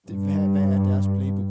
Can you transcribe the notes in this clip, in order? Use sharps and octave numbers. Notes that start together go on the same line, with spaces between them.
G2